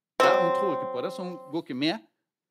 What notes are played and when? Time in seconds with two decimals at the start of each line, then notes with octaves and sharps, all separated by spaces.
0.20 F#3 C4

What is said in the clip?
der, hun tror ikke på det, så hun går ikke med